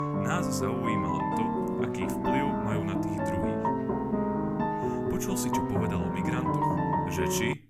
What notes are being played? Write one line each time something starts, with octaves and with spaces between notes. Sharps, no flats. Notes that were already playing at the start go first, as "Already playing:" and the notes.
Already playing: D3 C#6
G2
C4
G3
D#3 C6
C6
C3 B5
A5
A#3 A5
F#3
B2
C2
C2 A5
G#3
E3
G#2
C#4 A5
A3
C3 A#5
C#2
G#3
D#3
G#3 A5
B2
B2
B3
C3 A#5
F2
G3
D#3
D3 B5
A#5
F2
A5
F2 A#5
F#3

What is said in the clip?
nás zaujíma len to, aký vplyv majú na tých druhých. Počul si, čo povedal o migrantoch? Že či?